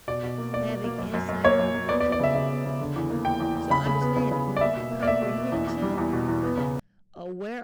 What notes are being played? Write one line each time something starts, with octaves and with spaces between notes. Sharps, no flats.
B2 D5
B2
A#3
A#3 D5
A#3
A#3
F#2
F#2
F#2
A#3 C#5
F#2
A#3
B3 D5
D5
B3
D5
C#3 E5
C#3 E5
B3
C#3
D3
E2
A#3
E2 G5
E2
E2
C#3 B5
C#3
B3
C#3
C#3
G3
D5
A#3 E5
B2
A#3
D5
A#3 E5
B2
A#3
E2
E2
G3
E2
B2
E2
B3
C#3